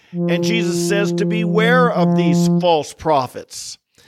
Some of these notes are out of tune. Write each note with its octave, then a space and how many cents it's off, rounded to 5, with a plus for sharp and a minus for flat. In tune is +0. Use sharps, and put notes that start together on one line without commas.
F3 -25
F3 -20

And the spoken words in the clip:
and Jesus says to beware of these false prophets.